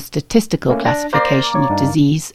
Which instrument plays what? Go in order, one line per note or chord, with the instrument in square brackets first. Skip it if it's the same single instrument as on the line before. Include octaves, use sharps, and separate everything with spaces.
[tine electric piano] A3 A#3 C#4
D4 A#6
[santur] A#3 D5 [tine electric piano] C5 A#6 C7
[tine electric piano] C#5
G2 D4 D#4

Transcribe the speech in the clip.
Statistical Classification of Disease